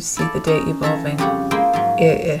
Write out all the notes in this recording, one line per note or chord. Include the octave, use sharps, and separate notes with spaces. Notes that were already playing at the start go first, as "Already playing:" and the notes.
E4 A4 D5
C#4 D#4 A#5
E3 A4 E5 A#5
F2 C#3 G3 G4 C#5 F#5
G#3 A#3 E4 C5 G5
G#2 F3 F#3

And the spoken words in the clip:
see the day evolving. It, it